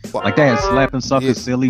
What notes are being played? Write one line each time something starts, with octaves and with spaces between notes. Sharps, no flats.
F#3 C4 F4 A#4
B3 C4 C#5 G#5
D4 G#4
G3